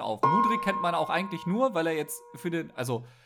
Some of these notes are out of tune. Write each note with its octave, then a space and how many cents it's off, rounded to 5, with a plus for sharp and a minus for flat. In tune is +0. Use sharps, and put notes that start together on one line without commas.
A#4 +45 C6 +35